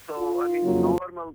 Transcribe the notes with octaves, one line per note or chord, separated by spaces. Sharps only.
F4
F2 C#3 F#3 A#3